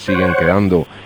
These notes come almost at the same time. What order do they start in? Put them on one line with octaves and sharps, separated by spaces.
C5 C#5 F#5